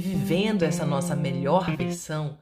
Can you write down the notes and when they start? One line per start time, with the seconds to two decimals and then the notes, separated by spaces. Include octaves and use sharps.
0.14 G3
0.62 F3
1.68 D#3
1.80 F3